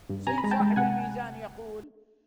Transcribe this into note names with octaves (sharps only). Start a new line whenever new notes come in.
G2
C3 G#5 A#5
B5
G#3 A#5
G5 A5
G#3
C3 F#5 G#5